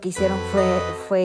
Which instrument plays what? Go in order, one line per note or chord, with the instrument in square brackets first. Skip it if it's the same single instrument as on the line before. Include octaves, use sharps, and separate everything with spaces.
[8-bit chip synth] F2 B4 B6 [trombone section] C4 F#4 A4
[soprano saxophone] D#5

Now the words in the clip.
que hicieron fue, fue